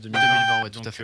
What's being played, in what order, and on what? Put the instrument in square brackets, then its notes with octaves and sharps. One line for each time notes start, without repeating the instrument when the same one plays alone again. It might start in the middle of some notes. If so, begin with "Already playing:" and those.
[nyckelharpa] G5